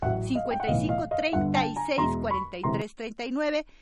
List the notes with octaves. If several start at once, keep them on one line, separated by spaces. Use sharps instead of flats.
A1 A2 F#3 E5 F#5
D#5 F5
G5
F#5
B1 A2 E3 D#5 F5
D#5 F5
D#5 F5
G1 G2 D3 E5 F#5
G5 A5
G#5 A#5
E2 B2 G#3 A#5 C6
B5 C#6
C3 E3 G#3 A#5 C6